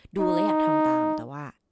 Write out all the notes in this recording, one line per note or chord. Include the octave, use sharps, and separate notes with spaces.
D#4